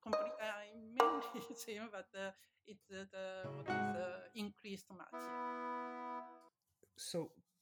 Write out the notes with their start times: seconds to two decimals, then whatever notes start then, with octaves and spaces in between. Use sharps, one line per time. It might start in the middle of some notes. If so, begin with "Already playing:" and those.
0.13 D#5
1.00 A#3
3.43 C#3 E4 D#5
3.66 G#2 C3 G#3 D#4 F#4 F#5
5.13 B3 E4